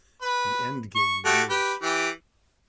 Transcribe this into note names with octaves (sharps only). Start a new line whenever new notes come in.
B4
C#6
A3 F#4 G4
G4 B4
E3 G4